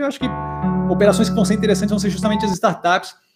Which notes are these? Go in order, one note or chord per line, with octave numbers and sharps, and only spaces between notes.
D2
F#3
E6
A3